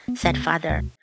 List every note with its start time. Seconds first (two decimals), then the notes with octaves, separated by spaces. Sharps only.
0.08 B3
0.23 C#2 C#3 B3
0.69 C#2 B2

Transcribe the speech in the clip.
said father.